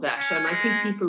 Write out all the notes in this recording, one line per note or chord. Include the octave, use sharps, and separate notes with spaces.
C#4
G#3